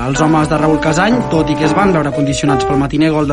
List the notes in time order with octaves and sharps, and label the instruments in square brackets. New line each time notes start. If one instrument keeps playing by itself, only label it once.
[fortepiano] D2 B3 F#6
[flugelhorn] D4
[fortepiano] C2 D3 [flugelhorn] D4
[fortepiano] G#2 D#3
B4 D#5
[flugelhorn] G4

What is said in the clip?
Els homes de Raül Casany, tot i que es van veure condicionats pel matiner gol